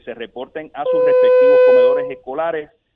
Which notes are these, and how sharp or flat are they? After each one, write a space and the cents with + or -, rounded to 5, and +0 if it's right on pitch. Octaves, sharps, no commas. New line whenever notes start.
B4 +35